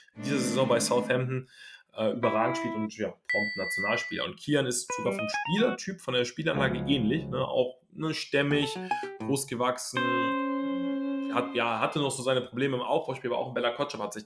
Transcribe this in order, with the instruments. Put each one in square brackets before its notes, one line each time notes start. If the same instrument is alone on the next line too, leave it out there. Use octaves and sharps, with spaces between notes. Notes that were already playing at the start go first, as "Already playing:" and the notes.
[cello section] D#3 G#3 A3 C4 D4
[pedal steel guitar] E4
[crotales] B6
[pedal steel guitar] B4
G3
D#5
G#5
A#5
F#4
[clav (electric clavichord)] C#2 F3 F#3 G#3 F5 G#5
[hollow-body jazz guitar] D#2
A4
F#3
G#5
G4
A2
[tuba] C#4 [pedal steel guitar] C5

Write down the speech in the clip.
in dieser Saison bei Southampton äh, überragend spielt und ja, prompt Nationalspieler. Und Kian ist sogar vom Spielertyp, von der Spielanlage ähnlich, ne? auch ne, stämmig, groß gewachsen, hat, ja, hatte noch so seine Probleme im Aufbauspiel, aber auch Bella Kotschap hat sich